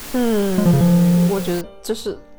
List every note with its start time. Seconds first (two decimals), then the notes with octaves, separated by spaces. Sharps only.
0.58 G#3
0.66 F3
0.73 C#3
0.81 F3